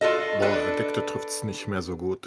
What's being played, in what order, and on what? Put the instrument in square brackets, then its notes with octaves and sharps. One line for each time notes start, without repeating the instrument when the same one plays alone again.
[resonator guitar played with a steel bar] F4 F#4 A4 D#5
D4 A4 B4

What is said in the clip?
Boah, Addicted trifft's nicht mehr so gut.